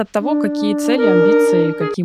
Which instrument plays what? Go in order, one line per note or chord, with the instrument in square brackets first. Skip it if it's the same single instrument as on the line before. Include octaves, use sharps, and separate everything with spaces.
[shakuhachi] D4
[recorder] A#4
G#4